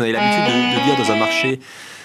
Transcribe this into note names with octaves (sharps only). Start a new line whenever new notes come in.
G#3
B3
C#4
E4